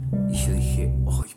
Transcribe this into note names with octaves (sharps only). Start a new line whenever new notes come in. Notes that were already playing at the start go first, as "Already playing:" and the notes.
Already playing: D2 C3
G3
C2 B2